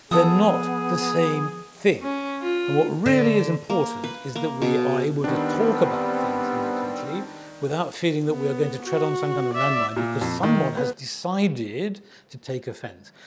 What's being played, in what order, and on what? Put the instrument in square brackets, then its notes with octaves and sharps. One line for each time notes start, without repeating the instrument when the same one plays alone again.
[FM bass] F3 [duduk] B3 [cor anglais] G#4 [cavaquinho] A4 E5 D#6
[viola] C#4
F4
[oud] D3
[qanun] A#3
B4
A#3
B2
[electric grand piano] D#3 D4 [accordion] G3 C4 [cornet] B3
[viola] B3
F#4
D5 E5
[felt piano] A#2
F2
D#3
B3